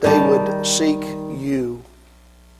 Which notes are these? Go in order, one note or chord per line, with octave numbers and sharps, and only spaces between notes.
D#3 G3 A5